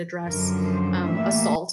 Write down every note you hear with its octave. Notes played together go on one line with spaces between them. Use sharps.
F#2 D3 F3 A#4
C5
A2 E3 G3 A#3 E5